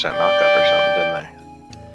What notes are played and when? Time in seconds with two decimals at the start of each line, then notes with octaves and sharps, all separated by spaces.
0.13 D5 G5